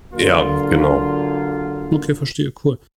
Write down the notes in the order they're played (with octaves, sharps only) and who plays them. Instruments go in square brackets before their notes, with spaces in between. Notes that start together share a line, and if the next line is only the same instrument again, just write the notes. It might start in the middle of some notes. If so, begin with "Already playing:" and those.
[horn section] D3 F#3 A#3 F4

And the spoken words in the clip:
Ja, genau. Okay, verstehe, cool.